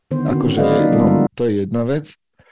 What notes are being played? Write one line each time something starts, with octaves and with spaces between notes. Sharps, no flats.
D3 D#3 B3 C5
C4 C#4 F#4
F#3 C#4 B4 D5 D#5 F5
A#3 D#4
G3 G#3 B3 F4 A4
D3 F3 G#3 B3 D4 F#4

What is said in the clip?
Akože, no, to je jedna vec,